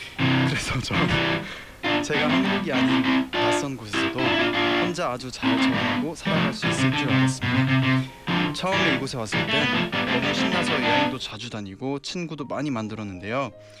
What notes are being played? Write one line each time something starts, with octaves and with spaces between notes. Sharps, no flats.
C3 E3
D3 F3
E3 G3
D4 F4
B3 D4
A3 C4
G3 B3
A3 C4
C4 E4
C4 E4
D4 F4
E4 G4
E4
D4 F4
E4
D4 F4
D4 F4
C4 E4
A3 C4
G3 B3
G3
F3 A3
E3 G3
C3
D3
C3
B2
C3
C3
C3
D3 F3
E3 G3
E3 G3
A3
B3
F3 A3
G3 B3
A3 C4
G3 B3
A3 C4
G3 B3
G3 B3
B3 D4